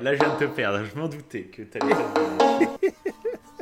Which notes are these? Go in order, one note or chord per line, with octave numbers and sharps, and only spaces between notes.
D#3
C#3
D#3
D#3
A#3 C#4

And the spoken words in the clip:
Là, je viens de te perdre. Je m'en doutais que t'allais pas deviner celui-là.